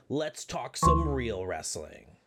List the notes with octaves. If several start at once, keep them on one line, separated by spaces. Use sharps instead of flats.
D2 E3 C6 C#6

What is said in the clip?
Let's talk some real wrestling.